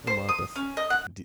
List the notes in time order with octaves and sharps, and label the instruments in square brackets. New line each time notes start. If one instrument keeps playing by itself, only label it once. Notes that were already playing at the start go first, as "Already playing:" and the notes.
[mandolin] C5
D#6
C#4
D#5
F#5